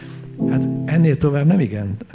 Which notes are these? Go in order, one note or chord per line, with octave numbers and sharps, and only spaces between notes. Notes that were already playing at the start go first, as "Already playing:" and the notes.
Already playing: C3 E3
C3 E3 A3 C4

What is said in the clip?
Hát ennél tovább nem igen